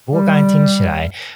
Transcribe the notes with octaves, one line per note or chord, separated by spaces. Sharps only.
G3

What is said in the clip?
不过刚才听起来，